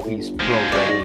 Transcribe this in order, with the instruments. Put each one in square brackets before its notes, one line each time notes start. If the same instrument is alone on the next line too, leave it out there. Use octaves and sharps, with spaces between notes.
[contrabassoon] A2
G1
[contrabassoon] F1 [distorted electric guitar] F3 G#3
[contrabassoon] F#2 [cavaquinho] C#5 D5
[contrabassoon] G#2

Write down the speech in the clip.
He's pro ready.